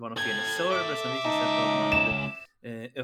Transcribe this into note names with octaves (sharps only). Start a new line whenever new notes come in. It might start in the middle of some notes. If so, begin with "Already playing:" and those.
A4 G5 G#6
E5 D6
C#2 D#4 A5
E7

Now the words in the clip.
var något fel i server. Och sen visade det sig att man hade eh,